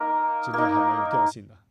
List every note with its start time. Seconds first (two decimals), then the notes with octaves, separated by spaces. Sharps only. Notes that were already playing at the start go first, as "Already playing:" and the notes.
Already playing: A#3 D#4 A#4
0.53 A#3 D#4